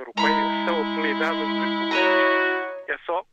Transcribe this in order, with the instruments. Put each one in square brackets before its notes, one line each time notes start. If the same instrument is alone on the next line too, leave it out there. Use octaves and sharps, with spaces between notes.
[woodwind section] G#3 [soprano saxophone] E4 [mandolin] A#5 B5
[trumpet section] F#4 [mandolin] C#5 D#5 A#5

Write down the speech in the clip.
europeia são apelidados de populistas. É só.